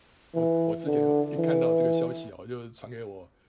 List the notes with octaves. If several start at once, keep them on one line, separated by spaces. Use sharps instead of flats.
E3
D3
E3